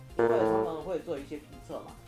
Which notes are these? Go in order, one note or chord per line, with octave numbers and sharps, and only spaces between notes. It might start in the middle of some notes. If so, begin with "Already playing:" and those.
A#2
A#2
A2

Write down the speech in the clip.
因为他们会做一些评测嘛，